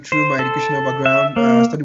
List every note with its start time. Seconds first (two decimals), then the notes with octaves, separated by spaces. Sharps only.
0.12 C5
0.39 A4
1.06 E5
1.36 A#3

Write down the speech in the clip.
through my educational background. Uh, studied